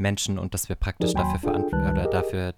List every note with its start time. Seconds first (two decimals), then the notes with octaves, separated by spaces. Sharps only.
1.00 F3 D#4 G4 G#4 A#4 D5
1.14 D#2 F#3 G5 G#5 B5 C6
1.43 D4 F4 G#4 A4 G5
1.72 C#2 D#3 G3 B4 A5 F#6
2.05 G4 G#4 A#4 D#5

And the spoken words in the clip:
Menschen und dass wir praktisch dafür oder dafür